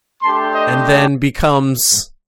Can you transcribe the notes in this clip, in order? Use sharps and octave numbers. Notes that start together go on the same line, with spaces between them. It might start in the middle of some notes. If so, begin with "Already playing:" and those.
A3 D4 G4 A5 C6
C5 D#5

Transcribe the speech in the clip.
and then becomes